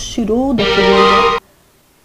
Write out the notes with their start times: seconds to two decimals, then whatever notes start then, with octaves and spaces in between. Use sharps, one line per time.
0.59 G3 A#4
0.92 C6 D#6